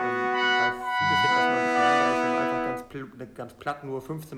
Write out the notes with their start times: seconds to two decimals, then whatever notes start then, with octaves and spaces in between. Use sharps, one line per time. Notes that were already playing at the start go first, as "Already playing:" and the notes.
Already playing: B3 F#4
0.33 F#5 B5
0.81 F#5 B5
1.28 B3 E4
1.75 D5 F#5